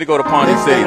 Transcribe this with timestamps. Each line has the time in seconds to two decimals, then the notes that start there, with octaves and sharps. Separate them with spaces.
0.12 D#4
0.25 E3 D4 D#4 G#4 C5
0.39 F#3 A3 A#4
0.53 D#3
0.70 C#4 A#4 C#5 F#5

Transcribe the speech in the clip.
to go to Pawnee It, City.